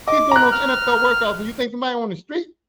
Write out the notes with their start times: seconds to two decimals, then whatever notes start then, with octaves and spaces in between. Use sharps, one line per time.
0.08 D#5 D6
0.31 A#5 F#6
0.52 F6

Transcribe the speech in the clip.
He's doing those NFL workouts, and you think somebody on the street